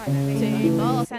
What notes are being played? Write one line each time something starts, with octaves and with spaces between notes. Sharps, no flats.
C#3
A3
E3